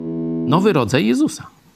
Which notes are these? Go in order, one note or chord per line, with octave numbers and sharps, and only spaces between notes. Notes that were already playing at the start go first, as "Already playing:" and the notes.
Already playing: E2